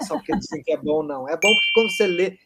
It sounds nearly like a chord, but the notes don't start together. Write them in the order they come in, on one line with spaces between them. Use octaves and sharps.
D7 F7 G7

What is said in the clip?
só porque dizem que é bom, não. É bom porque quando você lê,